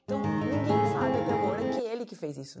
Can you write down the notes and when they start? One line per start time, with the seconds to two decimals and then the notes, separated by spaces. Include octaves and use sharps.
0.08 G#3 C#4
0.24 D#3
0.38 A3 D#4
0.53 A2
0.69 E3 A3 C#4 G#4
0.84 C#3
0.99 E3 C4
1.14 D#3
1.28 A3 D#4 G#4
1.44 A3
1.58 C4 E4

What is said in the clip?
Então, ninguém sabe até agora que ele que fez isso.